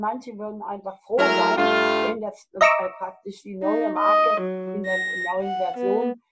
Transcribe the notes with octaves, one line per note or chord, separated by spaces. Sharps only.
F#3 G#3 A3 E4 A#4
G2 G3 A3 F4
D#5 E5 A#5 C#6 D6 E6
D#4
D#5
F#3
A#6
F#5
B3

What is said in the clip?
manche würden einfach froh sein, wenn das äh, praktisch die neue Marke in der neuen Version